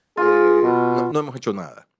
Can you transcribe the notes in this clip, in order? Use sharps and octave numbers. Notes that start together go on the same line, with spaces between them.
F4 G#4
B2